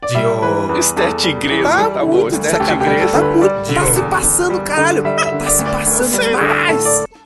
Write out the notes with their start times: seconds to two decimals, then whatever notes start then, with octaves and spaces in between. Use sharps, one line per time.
0.02 D5
0.15 G3 E5
0.42 E3 B4
0.69 E2 B4
0.97 E2 A4
1.23 G3
1.51 E3
1.78 G3
2.05 D3
2.33 D2
2.53 A4
2.60 D2 G4
2.80 G4
2.87 G3
3.01 A4
3.15 D3
3.21 B4
3.41 G3 D5
3.69 D3
3.96 E2
4.23 E2
4.50 G3
4.77 D3
5.05 G3 E5
5.25 E5
5.32 D3
5.46 D5
5.59 D2
5.66 D5
5.87 D2
6.13 G3
6.40 D3
6.68 A2 A4
6.85 D5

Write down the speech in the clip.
Diogo. Esther Tigresa, Tá, tá, bom. muito de Esther sacanagem. Tigresa. Tá muito. Tá Diogo. se passando, caralho. Tá se passando sei demais.